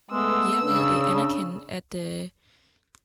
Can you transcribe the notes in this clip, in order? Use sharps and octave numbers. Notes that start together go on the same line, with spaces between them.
G#3 A3 B3 E6
C#3 C#4 D4